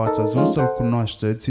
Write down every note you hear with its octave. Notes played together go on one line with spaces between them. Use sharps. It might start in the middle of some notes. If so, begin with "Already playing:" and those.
D#4 A4 A#4
F3 G#3 A3 C#4 D#4 F4
A4 C5 F#5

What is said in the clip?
ați ajuns să-l cunoașteți